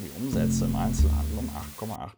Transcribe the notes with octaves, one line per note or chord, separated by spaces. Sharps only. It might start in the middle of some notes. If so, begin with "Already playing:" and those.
F1
D2